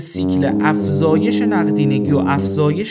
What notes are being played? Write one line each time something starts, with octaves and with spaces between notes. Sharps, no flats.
F#2
G#2
G2
G#2
F#2
G2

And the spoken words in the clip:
سیکل افزایش نقدینگی و افزایش